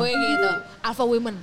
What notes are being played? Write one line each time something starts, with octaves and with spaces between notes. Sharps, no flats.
C#4 F5
D4
G4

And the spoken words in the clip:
woi gitu. Alpha women.